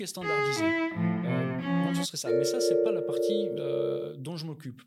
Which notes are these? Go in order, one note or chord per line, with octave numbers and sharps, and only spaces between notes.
G#4
E4
A2 F3
C3
F3 C#4
F4 A4 A#4 C#5 D5